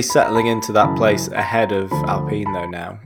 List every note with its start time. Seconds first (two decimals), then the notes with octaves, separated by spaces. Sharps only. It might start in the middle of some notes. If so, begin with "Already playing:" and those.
0.10 B5
0.21 A#5
0.35 A5 B5
0.77 A#5
0.82 F#2 C#3 E3 A5 B5
1.36 A#5 C6
1.91 D2 D3 F3 A5 B5
2.46 A5 B5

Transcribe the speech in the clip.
settling into that place ahead of Alpine though now.